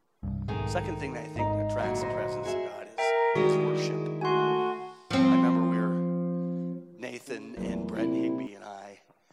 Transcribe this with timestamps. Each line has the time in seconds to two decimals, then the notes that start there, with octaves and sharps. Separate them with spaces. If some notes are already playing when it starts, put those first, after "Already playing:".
0.23 C2 G2
0.48 B1 G#2 D#3 G#3 A3 G#4 G#5
1.36 G#1 G#2 D#4 F5
1.79 D2 A#2 F#3 F#5
2.01 C5 D#5
2.43 F#4 G#4 E5
2.98 A#4 E5 G5
3.35 D#3 G3 G#3 E4 F#4 G#4
4.21 A3 F#4 G#5 C6
5.10 F3 C4
7.27 C#3
7.57 E2 A#2 F#3 A3
7.95 C3 E4